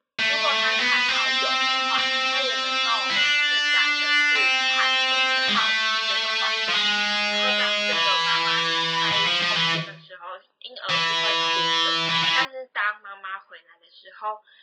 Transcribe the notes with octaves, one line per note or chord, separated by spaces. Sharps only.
A3
B3
C4
C4
E4
D4
C4
G#3
A3
F3
G#3
E3
E3
F3
F3
E3
E3
E3
E3